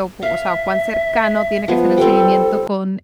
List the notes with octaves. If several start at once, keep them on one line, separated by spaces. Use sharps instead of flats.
E5 F5
F3 B3
G3 C4 A4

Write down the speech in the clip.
o, o, sea, cuán cercano tiene que ser el seguimiento con,